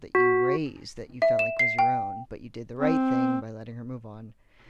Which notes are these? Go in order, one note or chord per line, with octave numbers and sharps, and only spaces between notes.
F#4
E5
E7
C7
G5
C4